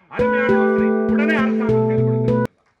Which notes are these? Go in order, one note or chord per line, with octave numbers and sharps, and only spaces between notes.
A3 B4
A3 G4
A3
A3
A3
B2 A4
B2
A3 B4